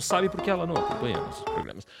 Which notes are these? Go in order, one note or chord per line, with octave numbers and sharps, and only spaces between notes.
D#5
F4
G#4
A3
G#4
A4